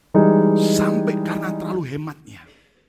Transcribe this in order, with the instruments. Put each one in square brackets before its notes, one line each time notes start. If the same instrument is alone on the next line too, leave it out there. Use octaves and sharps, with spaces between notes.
[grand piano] E3 G3 G#3 D#4